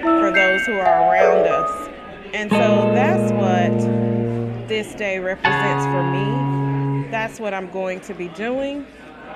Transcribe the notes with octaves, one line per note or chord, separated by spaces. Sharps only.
E4 E5 E6
G6 C7 C#7 F7
E5 F#5 G#5
G#4 A4 B4 C#5 D5 E5
D#6
A#2 G#3 A4 D#5
C#3 G#4 C#5 F#5 A5